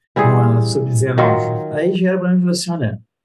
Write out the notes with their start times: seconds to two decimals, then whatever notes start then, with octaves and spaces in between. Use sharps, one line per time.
0.16 E3 G3 C4 G#4
1.18 D#3 F#3 F4